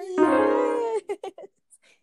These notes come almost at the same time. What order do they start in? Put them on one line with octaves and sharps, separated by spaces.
D#4 F4 C#4 C5 G#4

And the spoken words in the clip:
Yes.